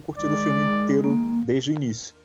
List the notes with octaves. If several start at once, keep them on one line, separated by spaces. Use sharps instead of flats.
D#3 G#3 D5
A#3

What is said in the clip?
curti do filme inteiro desde o início.